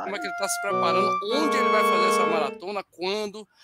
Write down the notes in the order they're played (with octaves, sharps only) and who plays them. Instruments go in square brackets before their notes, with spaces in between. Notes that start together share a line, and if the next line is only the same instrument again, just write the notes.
[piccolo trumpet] F5
[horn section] B2 F#3 [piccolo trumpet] D6
[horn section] G#3 A#3 A4 [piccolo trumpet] C#6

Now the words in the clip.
e como é que ele está se preparando, onde ele vai fazer essa maratona, quando.